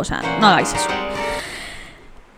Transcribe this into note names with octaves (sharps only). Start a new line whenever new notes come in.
A#2 E3 A#3 C#4 C5 F#5
D#4 F4 B4
G#3 D4
F#3 D#4 G4 A#4 C5 D5
G3 G#3 C4 G#4 D5 F#5
A4 A#4 D5